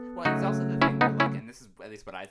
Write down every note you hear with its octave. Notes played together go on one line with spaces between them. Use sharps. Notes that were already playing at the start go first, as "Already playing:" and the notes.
Already playing: B3 A4
C#3 F#3 A3 D#4 F#4
C#4 E4
B3 D#4
C#4 E4